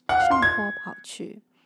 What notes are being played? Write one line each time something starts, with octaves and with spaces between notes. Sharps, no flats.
F#5
F5
C6
G#6